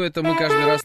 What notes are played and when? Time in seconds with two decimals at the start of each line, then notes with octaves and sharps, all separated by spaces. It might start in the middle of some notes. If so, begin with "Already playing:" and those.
0.25 E4
0.50 A4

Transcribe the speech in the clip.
это мы каждый раз